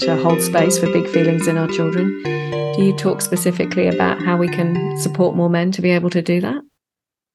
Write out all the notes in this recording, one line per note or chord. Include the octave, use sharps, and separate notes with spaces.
C4 G4 C5
F3 F4 A#4
G3 G4 C5
G3 G4 C5
D4 F4 A#4
G3 F4
G3 G4
D4
D3 F4 A#4
D3 A#4 D5
D3
G3
F3
D4
D4 G4 C5
D4
D3 F4
D3 G4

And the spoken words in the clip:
to hold space for big feelings in our children. Do you talk specifically about how we can support more men to be able to do that?